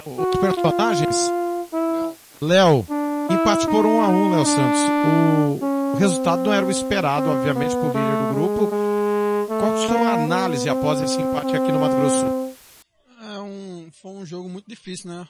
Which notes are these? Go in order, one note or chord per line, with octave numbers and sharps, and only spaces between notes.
F#4
F4
E4
D4
E4
D#4
D#4
D4
C#4
C4
C4
B3
A3
G#3
G#3
A3
A#3
B3
C4
C4